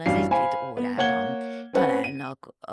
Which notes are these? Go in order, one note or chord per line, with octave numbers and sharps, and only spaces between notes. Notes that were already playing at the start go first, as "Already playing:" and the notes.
A1 F#2 G3 D4 F5 C7
C5 F5 G#5 B5
B3
A#3 C#5 F#5 G#6 G7
C4 C#4 B4 F#5
D#7